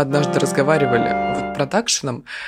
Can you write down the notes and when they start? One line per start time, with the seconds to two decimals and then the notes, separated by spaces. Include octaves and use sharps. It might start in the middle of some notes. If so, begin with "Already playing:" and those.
0.11 F3 G3
0.76 D2 F5